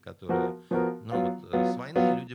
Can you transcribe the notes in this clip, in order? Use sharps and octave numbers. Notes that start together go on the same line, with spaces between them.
F3 B3 F#4 A#4
F3 B3 F#4 A#4
F#3 B3 F4
F#3 B3 F4
F#3 B3 F4